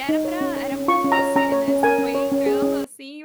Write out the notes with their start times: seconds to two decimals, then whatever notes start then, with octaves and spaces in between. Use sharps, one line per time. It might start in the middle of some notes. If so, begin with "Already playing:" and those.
0.09 D#4
0.25 C#5
0.41 C#4
0.56 C#5
0.72 C#4
0.88 F4 C#6
1.04 C#4
1.12 A#5
1.19 C#5
1.36 C#4 A#5
1.52 C#5
1.68 C#4
1.83 A#4 G#5
1.99 C#4
2.15 C#5
2.32 C#4
2.46 G#4
2.62 C#4